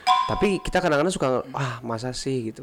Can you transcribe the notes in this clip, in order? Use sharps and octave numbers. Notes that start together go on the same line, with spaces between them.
F#5 B5 C6